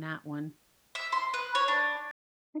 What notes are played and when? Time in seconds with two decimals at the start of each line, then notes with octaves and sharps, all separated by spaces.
0.95 E5
1.12 C6
1.34 B4
1.55 C#5
1.68 D4